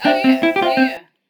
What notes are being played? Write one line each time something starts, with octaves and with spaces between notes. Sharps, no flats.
D4 C5 E5 G5
C4
E4
G4
F4 C5 E5 G5
C4